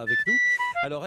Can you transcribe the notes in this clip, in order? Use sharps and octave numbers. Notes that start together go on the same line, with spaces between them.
A6
B6
B5
F5